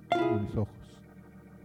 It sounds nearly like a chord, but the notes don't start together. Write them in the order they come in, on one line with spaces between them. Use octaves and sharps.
F5 F4 E4 G#4